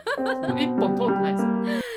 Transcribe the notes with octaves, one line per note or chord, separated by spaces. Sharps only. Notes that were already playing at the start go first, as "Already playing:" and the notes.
C4
B2
G3
G3
A#3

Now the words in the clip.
一本通ってないんですよ。